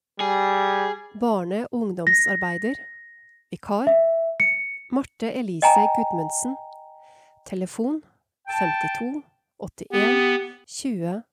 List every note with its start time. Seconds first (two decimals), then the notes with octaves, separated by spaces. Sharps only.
0.20 G3 G#4
2.07 A#6
3.87 E5
4.40 C#7
5.62 D#5 G5 G#5 A#5
8.48 G5 A5
9.92 B3 G4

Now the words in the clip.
Barne- og ungdomsarbeider Vikar Marte Elise Gudmundsen. Telefon 52 81 20